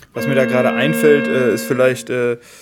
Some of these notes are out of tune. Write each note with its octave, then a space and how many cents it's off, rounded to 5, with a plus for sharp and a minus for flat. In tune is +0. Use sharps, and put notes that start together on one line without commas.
A#3 -15 C5 +45